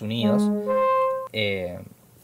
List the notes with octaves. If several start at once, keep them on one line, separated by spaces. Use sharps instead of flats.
G#3
C5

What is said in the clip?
Unidos. Eh,